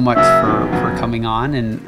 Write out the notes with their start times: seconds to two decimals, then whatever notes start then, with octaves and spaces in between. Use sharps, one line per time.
0.16 C#3 F#3 A#3 C#4 E5
0.44 E2 C3 D#3 F#3
0.72 F2 C#3 F#3 B3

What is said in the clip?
much for for coming on, and